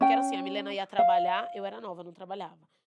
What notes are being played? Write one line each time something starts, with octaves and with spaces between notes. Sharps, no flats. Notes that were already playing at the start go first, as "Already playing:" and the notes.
C#4 G5
F5